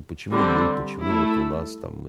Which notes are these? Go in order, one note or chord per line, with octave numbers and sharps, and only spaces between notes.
D3 G3 C4
A3 E4 A4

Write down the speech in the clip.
почему мы, почему вот у нас там